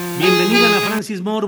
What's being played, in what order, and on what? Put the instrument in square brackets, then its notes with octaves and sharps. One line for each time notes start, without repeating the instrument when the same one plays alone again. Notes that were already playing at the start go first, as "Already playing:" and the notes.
Already playing: [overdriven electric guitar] F3
[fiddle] G#4
G#4
[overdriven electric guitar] G#3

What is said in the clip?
Bienvenida, Ana Francis Moore.